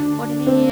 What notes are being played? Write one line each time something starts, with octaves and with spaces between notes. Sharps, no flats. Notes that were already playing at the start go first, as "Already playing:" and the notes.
Already playing: D2 D3 D4
C4